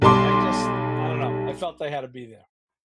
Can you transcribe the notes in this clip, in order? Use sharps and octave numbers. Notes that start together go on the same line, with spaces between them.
B1 G3 A5 C6 D6